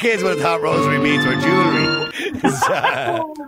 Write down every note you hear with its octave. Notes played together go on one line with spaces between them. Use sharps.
A4 C5
D3 B3 C#5
F3 A6
C#4 E4 A5 C#6
D#3 F6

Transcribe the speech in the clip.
kids would have thought rosary beads were jewellery. So- uh,